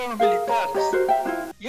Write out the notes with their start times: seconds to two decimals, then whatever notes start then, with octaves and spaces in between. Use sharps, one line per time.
0.19 G#4 A#4 F5
0.47 C#5 A#5
0.75 G4 C#5 D#5 A#5
0.93 F#4 A#4 C5
1.08 E5 G5
1.25 D4 E4 F4